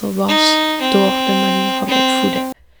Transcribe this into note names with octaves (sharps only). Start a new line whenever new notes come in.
D#4
C4
C4